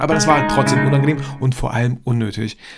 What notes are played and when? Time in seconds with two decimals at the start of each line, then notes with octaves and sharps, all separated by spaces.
0.12 G#3
0.29 G#3 D#4
0.49 G#3
0.66 C#3 E4
0.76 D#4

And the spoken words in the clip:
Aber das war halt trotzdem unangenehm und vor allem unnötig.